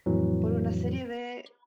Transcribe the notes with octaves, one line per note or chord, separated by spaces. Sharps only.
F2 A2 E3 F#3